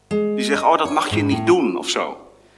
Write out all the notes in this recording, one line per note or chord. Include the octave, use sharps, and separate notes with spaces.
G#3
D#5
C#5
G#2
A2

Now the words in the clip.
Die zegt, oh dat mag je niet doen of zo.